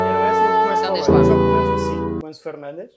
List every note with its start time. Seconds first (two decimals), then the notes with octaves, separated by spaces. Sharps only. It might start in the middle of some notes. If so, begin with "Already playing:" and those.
Already playing: F#2 A4
1.08 E2 C#3 G3 B4